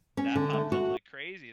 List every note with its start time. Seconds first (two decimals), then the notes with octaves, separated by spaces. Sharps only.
0.17 C#4
0.35 D3
0.53 A3
0.72 F#4